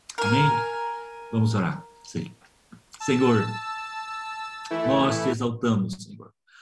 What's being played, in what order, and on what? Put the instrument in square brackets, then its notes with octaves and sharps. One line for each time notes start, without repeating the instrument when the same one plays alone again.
[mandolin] A#4 G#5
[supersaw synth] A5 E6
E3 A3 E4